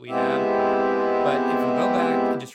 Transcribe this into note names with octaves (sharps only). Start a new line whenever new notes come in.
G#3 B3 C4 E4 G4 E5